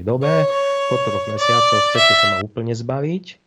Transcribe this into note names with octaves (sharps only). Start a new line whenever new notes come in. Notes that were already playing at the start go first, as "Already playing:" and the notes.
C#5
C#5
D5
E5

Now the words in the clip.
dobe, po troch mesiacoch chcete sa ma úplne zbaviť,